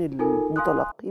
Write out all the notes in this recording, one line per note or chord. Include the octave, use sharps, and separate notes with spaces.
D#4 F4 A4 A#4 G#5
F5 G#5 C6 D#6 F#6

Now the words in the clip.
المتلقي